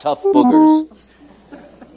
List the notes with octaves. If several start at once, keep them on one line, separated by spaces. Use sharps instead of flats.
G4
D4
B3
D#4